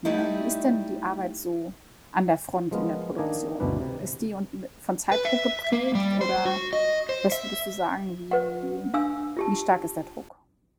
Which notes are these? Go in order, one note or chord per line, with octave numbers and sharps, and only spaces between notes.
G3 A3 D#4 E4
F3 G#3 A#3 B3 F4
D#3 A#3 D4 D#4 G#5 A#5
G1 D2 B2 E3 D4 B4
C3
B4
E5
A#3
G3
C5
F#4
D#5
C5
E5
B4 F#5
D4 F5 G#5 E6
F4 G4 A5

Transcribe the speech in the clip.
Ne? Wie ist denn die Arbeit so an der Front in der Produktion? Ist die von Zeitdruck geprägt oder was würdest du sagen, wie wie stark ist der Druck?